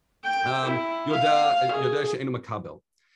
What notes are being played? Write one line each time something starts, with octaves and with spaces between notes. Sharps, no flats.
G5
E4
F5
G#4